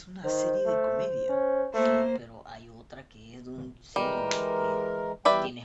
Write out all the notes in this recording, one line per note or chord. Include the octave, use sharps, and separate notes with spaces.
D#3 C5
A3
C#4
A3 A#3 C5
E3 G3 G#3 A#4
E2 G3 B4 D5 E5 G5